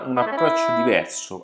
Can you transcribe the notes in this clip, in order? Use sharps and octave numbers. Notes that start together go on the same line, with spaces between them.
B3
E4
A3
C#4
E4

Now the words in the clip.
un approccio diverso